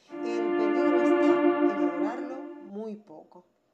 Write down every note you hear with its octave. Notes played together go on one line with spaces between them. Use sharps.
D4 F4